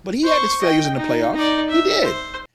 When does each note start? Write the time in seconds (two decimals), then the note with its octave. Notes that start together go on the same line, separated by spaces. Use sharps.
0.24 C5 C#6
0.62 D#5 G5
0.96 D#4
1.34 D#4 D5
1.69 E5
2.04 C5